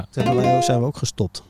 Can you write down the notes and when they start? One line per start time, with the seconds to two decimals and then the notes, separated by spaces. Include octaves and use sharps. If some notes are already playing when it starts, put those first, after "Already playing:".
0.20 A3
0.26 F4
0.32 F#4
0.38 G#3
0.44 F4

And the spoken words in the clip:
Toen hebben wij, zijn we ook gestopt.